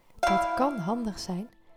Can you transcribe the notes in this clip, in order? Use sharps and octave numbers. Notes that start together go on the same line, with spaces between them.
E4 F5